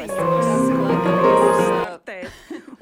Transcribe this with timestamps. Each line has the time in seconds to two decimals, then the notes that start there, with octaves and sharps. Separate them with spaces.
0.09 C#5
0.18 E3 C5
0.36 A#3
0.53 C3
0.71 E3
0.89 F3 A#4
1.06 F3 C#5
1.15 C5
1.24 G#3 A#4
1.42 G#3 G#4
1.58 F3 A#4